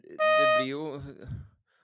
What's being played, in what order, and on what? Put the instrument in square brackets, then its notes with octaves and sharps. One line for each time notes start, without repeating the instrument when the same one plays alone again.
[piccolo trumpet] D#5